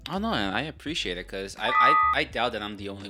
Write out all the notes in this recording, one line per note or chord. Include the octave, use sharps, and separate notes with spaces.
A5 D6 D#6 B6